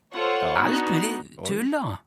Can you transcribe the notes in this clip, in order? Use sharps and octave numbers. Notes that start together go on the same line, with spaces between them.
F4 A4 C5 C#5 F#5 C#6
B3 D4 D#4 F#4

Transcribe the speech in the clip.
Ja. alt mulig tull da.